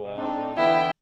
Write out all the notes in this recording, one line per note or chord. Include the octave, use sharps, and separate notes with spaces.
C4 D4 D#4
D3 E3 B3 E4 G5